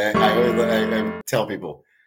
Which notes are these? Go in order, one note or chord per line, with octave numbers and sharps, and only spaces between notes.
F2 G3 A3 C#6